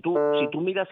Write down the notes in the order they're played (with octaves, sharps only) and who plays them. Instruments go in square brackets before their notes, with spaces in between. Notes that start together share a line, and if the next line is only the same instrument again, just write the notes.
[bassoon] D3